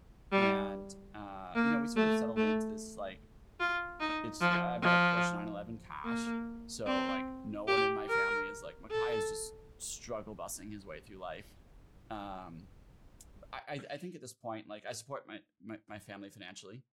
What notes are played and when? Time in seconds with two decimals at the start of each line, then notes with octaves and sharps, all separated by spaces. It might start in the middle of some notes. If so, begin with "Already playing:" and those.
0.32 G3
1.55 A#3
1.97 A3
2.36 A3
3.59 F4
4.00 D#4
4.41 F3
4.82 F3
6.05 A#3
6.87 C4
7.68 G4
8.09 A#4
8.91 A4